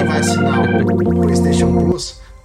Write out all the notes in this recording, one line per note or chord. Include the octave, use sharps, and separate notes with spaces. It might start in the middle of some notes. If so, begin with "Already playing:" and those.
Already playing: G2 F3 A#3 G5
F5
G5
F2 F3 A#3